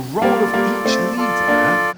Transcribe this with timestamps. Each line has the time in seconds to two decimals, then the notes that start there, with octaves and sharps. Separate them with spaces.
0.22 G3 A#3 F4 A4 D5
0.54 G3 A#3
0.85 A3 C4
1.17 F4 A4 D5
1.48 A#3 D4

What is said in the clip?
role of each leader